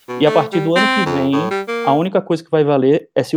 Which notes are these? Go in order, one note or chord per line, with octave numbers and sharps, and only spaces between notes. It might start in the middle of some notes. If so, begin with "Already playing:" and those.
B2
A3
G3
C4
F2
A2
G3
A#3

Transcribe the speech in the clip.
e a partir do ano que vem, a única coisa que vai valer é se